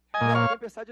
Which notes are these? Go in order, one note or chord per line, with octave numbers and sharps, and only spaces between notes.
D#5 G#5
A#2
C#5 F5